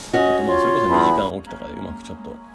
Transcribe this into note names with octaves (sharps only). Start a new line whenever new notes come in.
C#4 F#4 D#5
F4 C#5
E2 B5